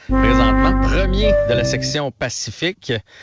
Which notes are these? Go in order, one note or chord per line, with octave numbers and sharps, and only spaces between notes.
G1 C4
D5
C2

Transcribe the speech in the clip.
présentement. Premier de la section Pacifique.